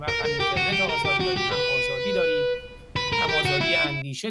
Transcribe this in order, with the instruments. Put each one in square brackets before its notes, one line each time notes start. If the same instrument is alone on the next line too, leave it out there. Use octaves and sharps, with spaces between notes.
[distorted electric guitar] A#4
A#4
G4
F#4
G4
A#4
G4
F#4
G4
B4
B4
A#4
G4
F#4
E4